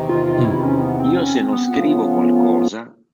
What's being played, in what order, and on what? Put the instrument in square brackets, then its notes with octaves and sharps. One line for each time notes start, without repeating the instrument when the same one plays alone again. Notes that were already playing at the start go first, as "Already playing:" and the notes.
Already playing: [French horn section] E2 C3 D#3
[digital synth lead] F4
F4
E4
C#4
B3
C4
C#4
C4
B3
[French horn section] C#3 F3 A3 C#4 F4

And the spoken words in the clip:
Mm. Io se non scrivo qualcosa